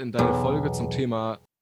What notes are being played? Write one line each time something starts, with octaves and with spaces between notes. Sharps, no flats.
B1 E2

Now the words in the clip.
in deine Folge zum Thema